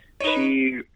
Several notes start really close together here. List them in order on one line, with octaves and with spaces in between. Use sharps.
C#5 D#4 B4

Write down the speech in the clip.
she